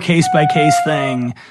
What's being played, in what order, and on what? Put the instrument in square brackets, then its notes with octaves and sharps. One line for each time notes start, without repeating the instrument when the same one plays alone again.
[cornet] F#5
F5
D#5